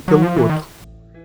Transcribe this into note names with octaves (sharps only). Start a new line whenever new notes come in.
F#3
F3
E3
D#3